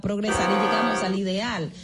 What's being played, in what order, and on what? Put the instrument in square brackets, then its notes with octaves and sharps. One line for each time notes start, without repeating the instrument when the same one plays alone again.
[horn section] D#3 F3 B3 G4 C#5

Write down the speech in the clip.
progresar y llegamos al ideal